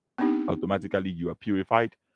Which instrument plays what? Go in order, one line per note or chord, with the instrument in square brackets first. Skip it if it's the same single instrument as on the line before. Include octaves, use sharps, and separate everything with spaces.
[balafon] B3 C4 D4 D#4 G4